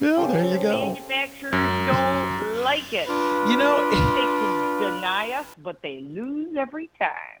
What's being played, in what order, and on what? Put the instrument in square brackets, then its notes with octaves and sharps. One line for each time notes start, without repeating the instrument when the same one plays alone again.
[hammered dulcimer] C#3 G4 A4 C5
[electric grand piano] F#2
[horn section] D4 F4 B4